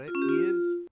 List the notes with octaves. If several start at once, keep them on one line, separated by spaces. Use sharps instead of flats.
F4
C#4
G4
F4